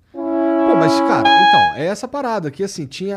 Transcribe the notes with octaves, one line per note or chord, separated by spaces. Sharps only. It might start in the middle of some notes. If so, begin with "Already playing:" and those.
C#4 E4
G#5